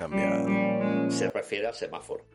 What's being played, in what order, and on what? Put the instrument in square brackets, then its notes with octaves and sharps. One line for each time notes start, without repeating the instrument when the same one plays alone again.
[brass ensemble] A#2 F3 A#3 C#4 [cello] G3
[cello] G3
G#3